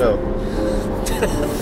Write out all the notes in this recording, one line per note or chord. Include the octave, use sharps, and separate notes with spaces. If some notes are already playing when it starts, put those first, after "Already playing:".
Already playing: C2 C3 F3 G#3
E3 G#3 D4 G#4 C5
B2 A3 D4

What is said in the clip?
genau.